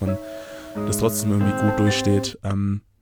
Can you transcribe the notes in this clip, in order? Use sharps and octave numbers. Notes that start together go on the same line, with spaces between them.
D#4 C#5 E5
G#2 G#3 D#6
A#2 D#3 A3 C4
A4
G#2 B3 G4 A6